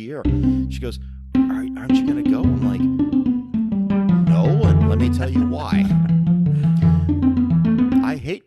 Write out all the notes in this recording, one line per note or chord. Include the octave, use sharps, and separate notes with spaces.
C2 C3 D4
C4
C4
C4
D4
C4
E2 C3 B3
B3
C4
D4
C4
B3
A3
G3
G3
F3
E3
D3
F2 D3 E3
A3
B3
B3
G3
E3
E3
F3
D3
E3
F2 D3 E3
D4
C4
B3
E3
A3
B3
C4